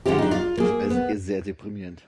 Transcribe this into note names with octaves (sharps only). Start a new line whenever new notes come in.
D3 G#3 C#4 F4 G4
D4 D#4
F4
A#3 G#4
B3